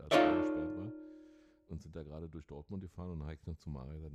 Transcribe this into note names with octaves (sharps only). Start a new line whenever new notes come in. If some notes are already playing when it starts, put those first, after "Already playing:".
D#4 F4 A4 C#5 D5 E5